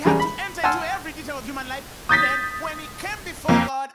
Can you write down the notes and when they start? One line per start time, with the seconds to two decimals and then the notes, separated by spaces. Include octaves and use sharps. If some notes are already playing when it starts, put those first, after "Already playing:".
0.05 E2 C#3 G3 G#4 A#5
0.20 B5
0.64 F#5 G#5 A5 C6 E6 F6
2.09 D#6 G6 A6 B6
3.48 F2 A#3